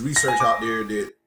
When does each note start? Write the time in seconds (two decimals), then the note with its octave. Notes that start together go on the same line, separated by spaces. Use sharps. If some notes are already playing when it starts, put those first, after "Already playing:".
0.16 A#6
0.28 G#5
0.40 D6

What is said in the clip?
research out there that